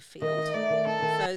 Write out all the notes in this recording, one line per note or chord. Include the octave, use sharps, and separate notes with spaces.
D#3 D#5
D#4
A3 D5
D#3
D#4 A4
D#3